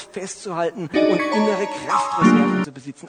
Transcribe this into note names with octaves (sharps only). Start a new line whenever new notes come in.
D4 D#4 F#4 G#4 D5 D#5
C#6 G#6 B6 C#7
C#5 A5 A#5
G#5 A#5 C6 C#6 D#6 E6
F#3 A3 A#3 D4 F4 G4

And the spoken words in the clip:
festzuhalten und innere Kraftreserven zu besitzen.